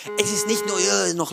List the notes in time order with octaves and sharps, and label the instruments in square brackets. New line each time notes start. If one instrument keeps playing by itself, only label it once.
[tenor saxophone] G#3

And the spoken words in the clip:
Es ist nicht nur ja, noch,